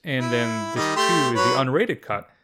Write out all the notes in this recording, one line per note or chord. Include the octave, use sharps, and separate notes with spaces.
E4
D#3 G3 D#4
A3 G4 C6
F#3 B4 C#5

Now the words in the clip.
And then disc two is the unrated cut,